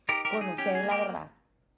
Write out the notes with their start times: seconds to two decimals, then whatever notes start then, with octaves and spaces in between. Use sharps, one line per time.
0.09 D#4 G4 A#4
0.25 G4 A#4
0.34 D#4
0.41 G#4
0.58 C#4 G4
0.75 G#4
0.83 A#3
0.91 G4 A#4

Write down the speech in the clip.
conocer la verdad